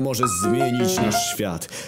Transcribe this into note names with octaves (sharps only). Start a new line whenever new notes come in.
D#6
F4
F5
F#3
C#2
F5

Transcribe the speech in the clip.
może zmienić nasz świat.